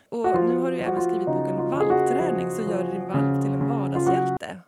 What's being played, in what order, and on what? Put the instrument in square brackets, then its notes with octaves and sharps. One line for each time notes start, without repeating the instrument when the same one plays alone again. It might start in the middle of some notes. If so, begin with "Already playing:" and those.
[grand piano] F#4
F3 F4
F3
F#4
F4
C#3 D#4
F4
C#3
G#4
F#4
F3
F3
C#3
C#3
F4
F#3 F#4